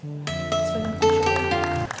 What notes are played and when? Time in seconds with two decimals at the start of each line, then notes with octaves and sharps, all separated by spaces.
0.03 D3
0.27 F2 E5
0.52 D3 E5
0.77 G1
1.02 F2 A4
1.23 A4
1.26 F2 G4
1.51 D3 F4